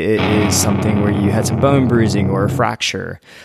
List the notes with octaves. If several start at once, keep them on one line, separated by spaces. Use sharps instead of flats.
C2 F#2